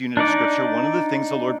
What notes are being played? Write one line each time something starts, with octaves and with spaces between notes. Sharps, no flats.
D4 D#4 D5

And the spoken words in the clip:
unit of scripture. One of the things the Lord